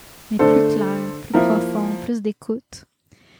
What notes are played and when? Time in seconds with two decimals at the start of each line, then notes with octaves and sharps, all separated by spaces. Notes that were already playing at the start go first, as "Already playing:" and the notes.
0.39 D3 A3 D4 A4 C5
1.34 F3 A#3 E4 A#4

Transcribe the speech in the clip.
mais plus clair, plus profond, plus d'écoute.